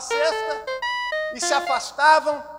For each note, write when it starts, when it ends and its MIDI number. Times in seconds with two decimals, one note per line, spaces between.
0.10 0.27 70
0.31 0.59 69
0.67 0.77 72
0.82 1.11 83
1.12 1.31 75
1.42 1.64 65
1.66 1.77 77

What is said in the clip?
cesta e se afastavam,